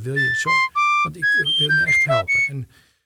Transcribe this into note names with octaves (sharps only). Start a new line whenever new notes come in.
A6
C6
D6
G#6
G7
G6
C7
E5
C#7